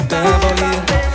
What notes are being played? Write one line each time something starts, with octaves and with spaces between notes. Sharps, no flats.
G4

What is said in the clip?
da voor hier.